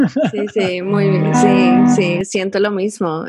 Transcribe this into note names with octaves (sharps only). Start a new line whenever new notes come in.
D#3 G3
B3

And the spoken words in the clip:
Sí, sí, muy bien. Sí, sí, siento lo mismo.